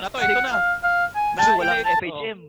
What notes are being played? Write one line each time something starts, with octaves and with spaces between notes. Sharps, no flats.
F#5
F5
F5
G#5
A5
G5
A5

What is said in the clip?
na to, ito na. Kasi walang FHM.